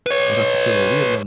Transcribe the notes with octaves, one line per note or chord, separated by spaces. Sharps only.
B4 C#5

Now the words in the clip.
wat ik wil leren aan